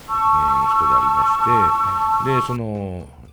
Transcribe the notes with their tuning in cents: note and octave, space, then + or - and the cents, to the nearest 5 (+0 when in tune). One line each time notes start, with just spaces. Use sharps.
A5 +0 C#6 +0 E6 +30